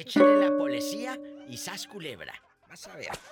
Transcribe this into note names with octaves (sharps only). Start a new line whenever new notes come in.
D4 C#5